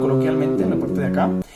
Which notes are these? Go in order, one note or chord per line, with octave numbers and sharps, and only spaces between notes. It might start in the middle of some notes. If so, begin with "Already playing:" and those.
Already playing: C3
G2
F#2
E2
F2
F#2